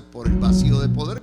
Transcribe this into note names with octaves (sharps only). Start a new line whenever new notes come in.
F#3
F#3
B2